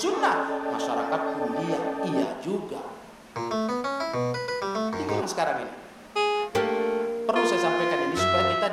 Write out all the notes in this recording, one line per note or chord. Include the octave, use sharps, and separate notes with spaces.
C#4 A4 D5 D#5 G5 A5
A#2
A3
B3
C#4
E4
B2
B4
B4
G3
A3
F#2
G#2
G#4
A3 A#3 D4 G4
F4
F#2 E5